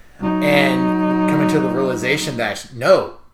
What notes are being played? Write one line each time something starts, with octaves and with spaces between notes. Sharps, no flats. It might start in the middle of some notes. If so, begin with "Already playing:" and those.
F#3 D#4